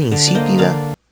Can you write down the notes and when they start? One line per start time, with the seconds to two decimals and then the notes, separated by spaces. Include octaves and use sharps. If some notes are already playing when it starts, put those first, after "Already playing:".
0.12 D3
0.27 D5
0.35 A#3 C5 D#5
0.58 D3 D5 F5